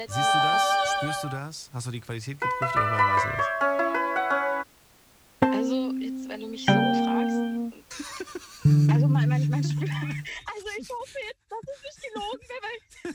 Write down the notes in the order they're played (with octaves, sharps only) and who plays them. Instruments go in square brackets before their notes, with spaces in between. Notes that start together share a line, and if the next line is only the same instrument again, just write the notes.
[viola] D5 G5
[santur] B4
E5
D5
B5
C5
C#5
C#4
E4
B4
F#5
C#4
[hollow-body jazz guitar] C4 C5 A5
[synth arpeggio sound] C#3 G3 [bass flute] A#3 [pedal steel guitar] G5
[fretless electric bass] D3 E3